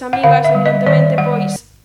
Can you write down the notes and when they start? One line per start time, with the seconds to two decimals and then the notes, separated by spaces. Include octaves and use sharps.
0.13 F#5
0.23 D3 F5
0.44 E5
0.55 G3
0.66 D#5
0.86 D#3 D5
1.18 G3 F#5